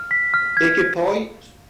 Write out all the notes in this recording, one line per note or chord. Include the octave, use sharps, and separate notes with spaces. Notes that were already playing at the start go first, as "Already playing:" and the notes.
Already playing: F6
B6
F6
G#6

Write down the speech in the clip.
e che poi,